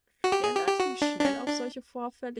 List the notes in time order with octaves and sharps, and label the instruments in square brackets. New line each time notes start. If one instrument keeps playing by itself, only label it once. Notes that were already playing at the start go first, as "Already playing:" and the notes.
[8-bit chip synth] F#4
G4
G#4
G4
G4
F#4
D4
D4
C#4
D4